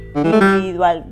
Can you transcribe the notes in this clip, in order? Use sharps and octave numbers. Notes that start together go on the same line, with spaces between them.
D3
E3
A3
G3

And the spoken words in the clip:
individual,